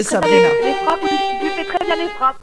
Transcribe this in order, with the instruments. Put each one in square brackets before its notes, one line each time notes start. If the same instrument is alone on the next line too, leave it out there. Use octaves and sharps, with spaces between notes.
[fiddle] A#4
G4
G4
G4
G#4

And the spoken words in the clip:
Sabrina. Les, les frappes, je fais très bien les frappes